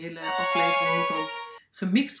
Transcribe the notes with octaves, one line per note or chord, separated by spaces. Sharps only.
C#5 F#5 A#5
F5 G#5
B4
A#4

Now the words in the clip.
hele aflevering moet dan gemixt